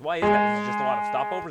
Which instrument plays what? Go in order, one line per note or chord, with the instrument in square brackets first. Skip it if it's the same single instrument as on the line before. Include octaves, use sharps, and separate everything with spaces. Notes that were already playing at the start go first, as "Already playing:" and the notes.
[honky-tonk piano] G#3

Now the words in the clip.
Why is that? Is it just a lot of stopovers?